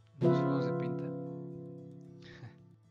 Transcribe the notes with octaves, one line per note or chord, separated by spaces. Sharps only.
C#3 F3 B3 F4 B4 E5